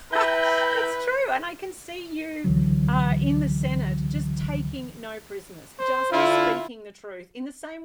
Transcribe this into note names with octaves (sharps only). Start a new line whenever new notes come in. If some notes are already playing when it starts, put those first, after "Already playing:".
E4 B4 E5 G5 A#5 B5 G6
C#2 D3 E3 F#3
C5
D3 D4 E4 F4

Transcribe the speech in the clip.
it's true. And I can see you uh, in the Senate just taking no prisoners, just speaking the truth in the same